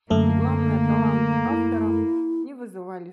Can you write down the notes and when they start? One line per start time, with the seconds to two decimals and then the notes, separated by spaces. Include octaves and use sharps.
0.10 F#2 D3 A3 A#3 A4
1.48 E4